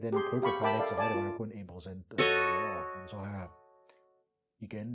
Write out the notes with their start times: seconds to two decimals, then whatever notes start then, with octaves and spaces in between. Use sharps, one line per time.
0.13 G4 G#4 C6
0.42 G4 F5 B5 C#6
0.63 A#4 E5 G5 A5 B5 D6
0.79 A4 D5 F5
0.97 D5 G#5 A5
1.14 F4
2.18 F#4 A4 C#5 D#5